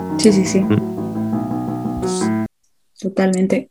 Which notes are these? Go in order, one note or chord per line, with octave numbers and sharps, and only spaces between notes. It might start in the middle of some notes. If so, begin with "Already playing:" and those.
Already playing: F#2
D#3
A1
A1
A2
F#3
A1
A2
B1
B1
B1
B1
F#3
A2